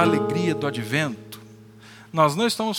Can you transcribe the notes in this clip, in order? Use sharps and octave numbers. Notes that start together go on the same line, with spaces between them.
A2 G#3